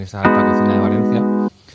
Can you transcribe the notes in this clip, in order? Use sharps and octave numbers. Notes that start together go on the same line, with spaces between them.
G#3 B3 D#4 F#4